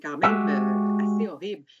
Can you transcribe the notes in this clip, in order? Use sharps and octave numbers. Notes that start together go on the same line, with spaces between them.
G#3 F#4 G4 E5